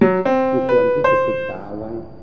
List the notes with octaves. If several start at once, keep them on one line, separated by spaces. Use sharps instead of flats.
F#3
C4
B4
C5